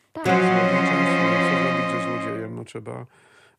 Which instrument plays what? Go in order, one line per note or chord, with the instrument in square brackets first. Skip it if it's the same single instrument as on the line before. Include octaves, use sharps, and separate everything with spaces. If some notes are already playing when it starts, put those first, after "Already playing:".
[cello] F3 [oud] F#3 C4 [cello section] C#4 C5 [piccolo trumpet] D#5